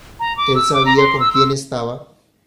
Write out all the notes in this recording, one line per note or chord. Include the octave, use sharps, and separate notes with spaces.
A#5
D6
E6
D6
A#5
C6
E6
E6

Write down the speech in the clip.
él sabía con quién estaba